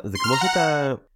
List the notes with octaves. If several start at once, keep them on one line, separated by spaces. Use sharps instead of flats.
C6
F6
A#5
F#5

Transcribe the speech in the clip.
זה כמו שאתה,